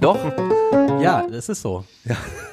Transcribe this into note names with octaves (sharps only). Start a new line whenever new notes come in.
C4
F#3
A4
C#4
C#3
F4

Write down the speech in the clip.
Doch. Ja, das ist so.